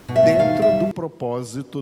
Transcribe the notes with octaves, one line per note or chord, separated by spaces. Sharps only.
B2
E5
A3
D#3 F5
C3
E5
G3